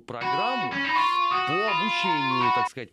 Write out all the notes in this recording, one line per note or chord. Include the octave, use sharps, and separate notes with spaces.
F#4 B5
C#4
D#4 B5
F4 C#6
C#6
F#4 D#6
D#6
F4 B5
A#5
C#6
F#4 B5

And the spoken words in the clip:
программу по обучению, так сказать,